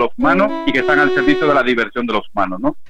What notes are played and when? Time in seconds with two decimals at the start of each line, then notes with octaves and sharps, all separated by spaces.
0.21 C#4
0.49 E4
0.77 F#4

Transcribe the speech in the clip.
los humanos y que están al servicio de la diversión de los humanos, ¿no?